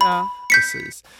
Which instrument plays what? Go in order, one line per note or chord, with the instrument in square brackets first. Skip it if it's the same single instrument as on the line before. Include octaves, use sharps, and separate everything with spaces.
[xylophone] B5
G6 B6 C#7